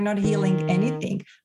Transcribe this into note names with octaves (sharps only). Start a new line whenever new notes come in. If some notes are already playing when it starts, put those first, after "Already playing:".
D#3